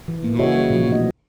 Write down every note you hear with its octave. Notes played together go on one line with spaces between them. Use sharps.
E3
A#3
E4 F#4 G#4 C#5 D#5 E5
G3
A#2 F3
B2 E3 A3 D4 D#5